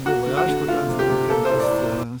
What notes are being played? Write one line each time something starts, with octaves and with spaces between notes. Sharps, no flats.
A#3 F#4
D3
F#4
D3
A3 F4
C3
G4
C3
A#3 A4
C5
A2
D5
A2